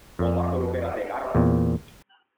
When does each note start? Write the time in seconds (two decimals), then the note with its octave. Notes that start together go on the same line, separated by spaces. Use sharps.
0.19 F2
1.35 E2 A#2 C4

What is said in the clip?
wong pas turu kira karep.